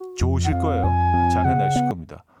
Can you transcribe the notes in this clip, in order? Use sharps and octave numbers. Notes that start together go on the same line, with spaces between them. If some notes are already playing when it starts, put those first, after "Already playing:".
Already playing: F#4
F2
F#5
F2 F5
F2 G#5
F2
C#3 F#5
B3